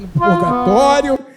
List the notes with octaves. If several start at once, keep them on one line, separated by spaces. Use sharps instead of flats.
F4
B3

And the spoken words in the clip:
no purgatório